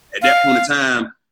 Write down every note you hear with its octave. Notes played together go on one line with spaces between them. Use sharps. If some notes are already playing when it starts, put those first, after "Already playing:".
F5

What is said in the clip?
at that point in time,